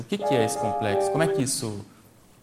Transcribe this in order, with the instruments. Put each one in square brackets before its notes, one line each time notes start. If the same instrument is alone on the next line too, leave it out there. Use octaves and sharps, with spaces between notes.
[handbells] G#4 D5 F5 G#5
G#4 D5 F5 G#5
G4 D5 G5
G4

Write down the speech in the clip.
O que, que é esse complexo? Como é que isso